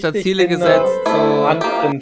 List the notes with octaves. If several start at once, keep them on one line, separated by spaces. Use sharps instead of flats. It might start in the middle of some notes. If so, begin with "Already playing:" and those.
A4 B4 C5
A3 E4
A#3 G4